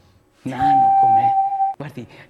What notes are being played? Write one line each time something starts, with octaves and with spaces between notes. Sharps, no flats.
G5